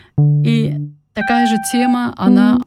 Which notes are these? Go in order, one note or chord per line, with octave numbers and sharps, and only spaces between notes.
D3
G5
B3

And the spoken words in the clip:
И такая же тема, она